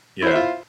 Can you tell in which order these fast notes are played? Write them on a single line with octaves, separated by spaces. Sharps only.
E4 C5 E5 F4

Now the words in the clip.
Yeah,